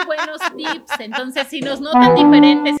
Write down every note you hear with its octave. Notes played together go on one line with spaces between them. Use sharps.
B3
E3
D4